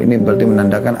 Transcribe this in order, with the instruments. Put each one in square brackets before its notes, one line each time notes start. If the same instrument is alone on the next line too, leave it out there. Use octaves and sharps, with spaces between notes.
[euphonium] G3